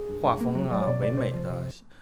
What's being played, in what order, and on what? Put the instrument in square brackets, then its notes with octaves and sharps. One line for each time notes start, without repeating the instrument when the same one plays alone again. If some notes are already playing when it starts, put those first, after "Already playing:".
Already playing: [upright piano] G#4
[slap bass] G2
G2
A#3
F#3
[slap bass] F#3 [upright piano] D5
[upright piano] C#5
[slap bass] B2 [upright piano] D5
[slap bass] B2 [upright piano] D5
[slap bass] C3 [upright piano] C5
[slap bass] F3
C3